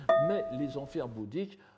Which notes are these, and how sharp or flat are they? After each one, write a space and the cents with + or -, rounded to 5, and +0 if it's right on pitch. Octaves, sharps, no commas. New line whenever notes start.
E5 +0 D#6 -15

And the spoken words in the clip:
mais les enfers bouddhiques